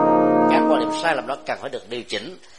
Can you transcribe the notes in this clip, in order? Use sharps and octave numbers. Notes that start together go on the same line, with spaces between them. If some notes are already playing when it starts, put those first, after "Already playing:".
Already playing: F2 C#3 F3 A#3 D#4